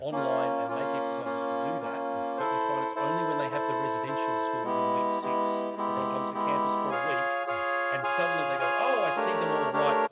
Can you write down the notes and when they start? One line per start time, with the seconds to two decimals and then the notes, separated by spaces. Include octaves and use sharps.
0.12 A#3 C#4 F4
0.69 A#3 C#4 F4
1.25 A#3 C#4 F4
1.82 A#3 C#4 F4
2.38 E4 A4 C5
2.95 E4 A4 C5
3.51 E4 A4 C5
4.07 E4 A4 C5
4.63 G#3 B3 E4 G4
5.21 G#3 B3 E4 G4
5.77 G#3 B3 E4 G4
6.34 G#3 B3 E4 G4
6.90 F4 G#4 C#5 F5 G#5
7.47 F4 G#4 C#5 F5 G#5
8.03 F4 G#4 C#5 F5 G#5
8.60 F4 G#4 C#5 F5 G#5
9.16 A3 D4 G4 A#4 C#5
9.73 A3 D4 G4 A#4 C#5